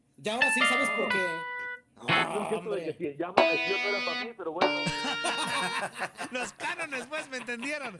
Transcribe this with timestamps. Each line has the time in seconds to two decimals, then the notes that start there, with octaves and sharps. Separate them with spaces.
0.42 A5
0.61 D5 D#5 F5
1.10 B4
2.09 E3 F3 C#4 F#4 G#4 A4
3.38 B3 E4
4.62 D3 A#4